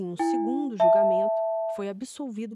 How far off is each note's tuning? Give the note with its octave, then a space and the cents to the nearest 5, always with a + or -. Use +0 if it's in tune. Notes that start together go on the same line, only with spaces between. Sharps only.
E4 +15 G#5 -40
E5 +0 A5 +0